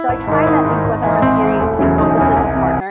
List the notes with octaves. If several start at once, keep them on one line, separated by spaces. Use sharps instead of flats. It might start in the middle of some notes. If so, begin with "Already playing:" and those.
Already playing: E4
G#1
G#2 D#3
E4
G#1 D#4
G#2 D#3
G#1
G#2 E3
G#1 C4
G#2 E3
E1 A3
E2 C#3 E3 F#3
E1 D#4
E2 C#3 E3
C2
C3 E3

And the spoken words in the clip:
So I try that these webinar series encompasses a partner.